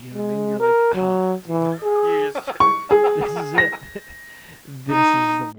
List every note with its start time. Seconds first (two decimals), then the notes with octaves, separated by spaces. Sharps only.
0.14 G#3
0.60 A#4
0.94 F#3
1.48 E3
1.83 G#4
2.60 C#6
2.91 G#4
3.58 A#6
4.91 D#4